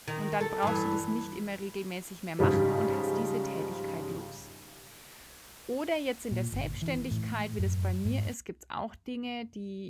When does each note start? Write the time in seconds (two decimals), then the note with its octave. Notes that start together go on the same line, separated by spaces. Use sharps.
0.08 D#3
0.41 A4
0.63 G2 E3
2.39 G#2 C#3 F3 G3
6.31 A#2
6.52 G1
6.82 E3
7.11 A2
7.58 F#2
8.05 G#2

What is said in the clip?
Und dann brauchst du das nicht immer regelmäßig mehr machen und hast diese Tätigkeit los. Oder jetzt in der Selbstständigkeit, wie das bei mir ist, gibt es auch Dinge, die